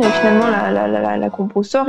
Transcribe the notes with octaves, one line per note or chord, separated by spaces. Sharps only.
A#2 F#3 E4 B4
F#2